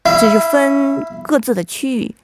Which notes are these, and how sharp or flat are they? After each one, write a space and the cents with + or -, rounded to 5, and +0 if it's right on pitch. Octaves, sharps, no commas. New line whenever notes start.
E4 +0 F5 -40